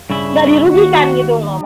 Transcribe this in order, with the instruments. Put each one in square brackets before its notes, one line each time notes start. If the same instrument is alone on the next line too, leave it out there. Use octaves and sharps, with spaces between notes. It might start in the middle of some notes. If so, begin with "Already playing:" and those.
[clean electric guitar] G2 C#3 E4
[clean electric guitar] D#2 [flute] F#4